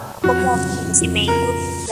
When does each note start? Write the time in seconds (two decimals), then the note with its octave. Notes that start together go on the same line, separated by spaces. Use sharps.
0.24 F2 F#4
0.39 F#3
0.55 C#3
0.70 F#3
0.85 F2
1.01 F2
1.16 C#3
1.28 A#4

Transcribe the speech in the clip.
como o autoconhecimento e